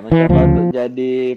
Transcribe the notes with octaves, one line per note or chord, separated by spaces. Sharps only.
E3
D2 C#3 F3